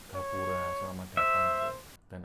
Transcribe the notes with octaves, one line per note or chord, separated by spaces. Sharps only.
C#5
C5 E5